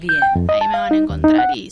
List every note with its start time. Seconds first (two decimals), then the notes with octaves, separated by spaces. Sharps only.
0.09 G6
0.22 G5
0.35 F2
0.49 D#5
0.61 A5
0.74 F5
0.91 D#4
1.10 D#2
1.24 D#4
1.38 F#5